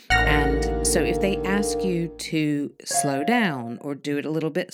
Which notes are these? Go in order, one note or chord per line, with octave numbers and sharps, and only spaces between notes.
A1 D3 D#3 A#3 F#5 F6 A#6
C#5 F5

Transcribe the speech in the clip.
And so if they ask you to slow down or do it a little bit